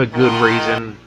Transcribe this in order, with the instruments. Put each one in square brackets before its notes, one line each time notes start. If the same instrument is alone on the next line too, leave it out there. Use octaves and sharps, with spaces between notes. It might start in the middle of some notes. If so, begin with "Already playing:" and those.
[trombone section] D#3 [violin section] F4 A#4 D#5 F#5 A5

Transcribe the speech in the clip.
a good reason.